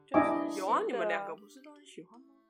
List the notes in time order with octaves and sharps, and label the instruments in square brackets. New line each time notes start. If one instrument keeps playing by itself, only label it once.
[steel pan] D4 E4 D#5 E5 G#5 D6